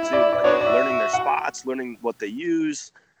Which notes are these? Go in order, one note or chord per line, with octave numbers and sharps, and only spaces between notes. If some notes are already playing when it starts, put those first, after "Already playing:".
Already playing: E4
D5
D5
B3 D4 F#4 C#5
D5
E5
E5
F#5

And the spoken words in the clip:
too, like learning their spots, learning what they use,